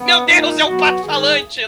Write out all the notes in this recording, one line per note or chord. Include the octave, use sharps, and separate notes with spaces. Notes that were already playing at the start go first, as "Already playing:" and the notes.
Already playing: B3
A#2 G#3 D#4
B2 F#3 F#4
G#2 D#3 G#3 G#4